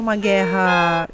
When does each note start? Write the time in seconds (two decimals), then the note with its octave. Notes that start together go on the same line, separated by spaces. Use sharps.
0.22 A#4
0.66 C5 G#5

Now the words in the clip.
uma guerra,